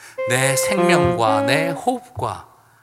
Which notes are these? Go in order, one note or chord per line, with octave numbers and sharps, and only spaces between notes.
C5
F3
C#4